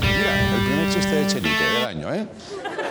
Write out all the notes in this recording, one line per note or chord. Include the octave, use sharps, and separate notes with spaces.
G3
A3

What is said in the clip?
Mira, el primer chiste de Echenique del año, ¿eh?